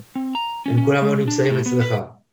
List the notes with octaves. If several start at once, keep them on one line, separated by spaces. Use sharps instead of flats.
C4
A#5
C#4
C#4
G#3
D4
A2
B3
B4